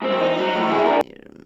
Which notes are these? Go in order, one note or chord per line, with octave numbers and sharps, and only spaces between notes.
G#2 C4
D#4
F#3
A2
E4 G#4
D4 A#4